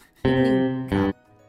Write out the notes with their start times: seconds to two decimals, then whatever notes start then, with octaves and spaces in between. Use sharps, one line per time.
0.25 C3
0.92 G2